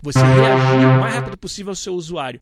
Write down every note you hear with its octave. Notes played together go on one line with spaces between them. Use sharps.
C3